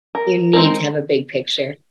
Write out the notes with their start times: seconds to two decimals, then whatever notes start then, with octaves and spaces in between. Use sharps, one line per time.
0.15 A#4
0.53 G#3 C4 D#4 A#4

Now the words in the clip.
you need to have a big picture.